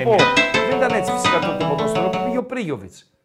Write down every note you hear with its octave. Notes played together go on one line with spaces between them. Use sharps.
C4 B4 D#5
E4 C5 E5
E4 A4 C5
F#3
F#3
B3
D#4 B4 D#5
G3
E3
A3
F#3
F#3